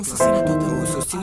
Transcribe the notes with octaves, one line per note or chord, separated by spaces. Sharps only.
E2 C5 E5
D#3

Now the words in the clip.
o susține toată lumea. O susține